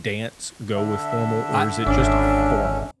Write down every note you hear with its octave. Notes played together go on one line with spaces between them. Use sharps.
D3 E5
G#1 C#4 D4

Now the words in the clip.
dance go with formal, or I- is it just a formal?